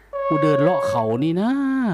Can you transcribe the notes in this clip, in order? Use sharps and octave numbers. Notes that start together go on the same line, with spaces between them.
C#5